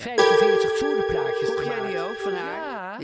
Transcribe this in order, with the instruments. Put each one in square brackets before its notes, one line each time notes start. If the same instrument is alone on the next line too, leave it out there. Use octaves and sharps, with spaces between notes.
[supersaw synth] G4 G#6 [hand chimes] A4 [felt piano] A#4 B5